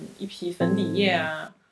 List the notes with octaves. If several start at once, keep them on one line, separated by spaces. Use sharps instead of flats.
A2 F3 C4 A4 C5 G#6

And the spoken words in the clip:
一批粉底液啊，